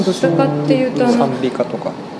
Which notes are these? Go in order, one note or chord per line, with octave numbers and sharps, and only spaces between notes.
D3